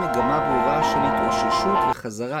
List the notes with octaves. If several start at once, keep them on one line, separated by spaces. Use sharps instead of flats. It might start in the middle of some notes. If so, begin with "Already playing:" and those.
Already playing: F4 A#4 E5 G5 C6
A#5
A5
A#5
A#5
C6
C6
A5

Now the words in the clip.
מגמה ברורה של התאוששות וחזרה